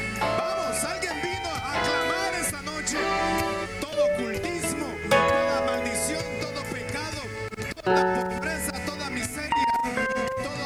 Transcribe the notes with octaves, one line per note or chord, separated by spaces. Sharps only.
F3 F#3 D4 E5
G5 A#5
F3 E4 F4 G#4 B4
E4 G4 D5
D5
G4
F4
E4
E3 B3 C#5 G#5
F#3 A4
A#5
C5